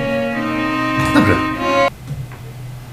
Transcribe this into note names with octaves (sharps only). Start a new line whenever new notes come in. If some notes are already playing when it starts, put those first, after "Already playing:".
Already playing: A#3 C#4
C4 D#4
C#4 F4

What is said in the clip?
Dobrze.